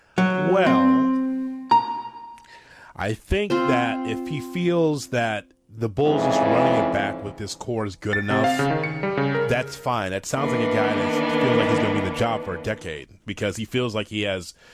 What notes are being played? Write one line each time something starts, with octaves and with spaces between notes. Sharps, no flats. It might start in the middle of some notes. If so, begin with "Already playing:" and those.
F#3
C4
A#5
C4 F4 C5
F2 G#2 C#3 E3
A6
C3
F5
C#3
D#3
C#7
G3
C#3
A#4
D#3 E3 A#3 B3 D4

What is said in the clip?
Well, I think that if he feels that the Bulls just running it back with this core is good enough, that's fine. That sounds like a guy that feels like he's going to be in the job for a decade because he feels like he has